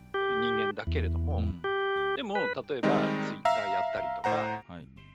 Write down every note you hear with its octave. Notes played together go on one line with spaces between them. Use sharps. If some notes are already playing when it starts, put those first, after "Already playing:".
G4
E2
G4
B4
D#3 G3 G#3 C4 D#4
E5 F5 A#5 E6
A2 C5 F#5 A#5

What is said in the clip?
人間だけれども、うんでも、例えばツイッターやったりとか、はい。